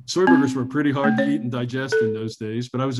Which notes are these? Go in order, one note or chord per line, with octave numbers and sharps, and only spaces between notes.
C4
A3
C#5
A4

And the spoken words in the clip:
Soy burgers were pretty hard to eat and digest in those days, but I was